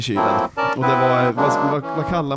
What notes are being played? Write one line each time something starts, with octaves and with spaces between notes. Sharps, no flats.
F3 F#3 A3 A#3 C4 E4
C#4 A#4 D5 A5
B3 C4 E4 B4
C#3 F#3 G#3 A#3 D4
E3 C#4